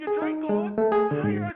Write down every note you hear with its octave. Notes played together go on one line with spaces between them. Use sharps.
G#4
D#4
G#3
A3
G#4
D3
G#2